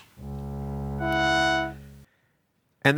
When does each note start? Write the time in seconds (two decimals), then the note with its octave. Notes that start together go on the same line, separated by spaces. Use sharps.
0.19 C#2
1.01 E4 F#5